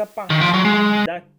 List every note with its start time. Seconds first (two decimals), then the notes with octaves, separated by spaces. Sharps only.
0.30 D#3
0.41 F3
0.54 F#3
0.65 G#3